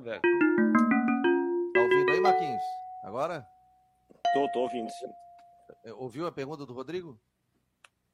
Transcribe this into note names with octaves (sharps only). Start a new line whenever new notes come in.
F4
D#4
A3
A#3
C#4
C#4
F4
F#4
F#4
A4
F#5
F5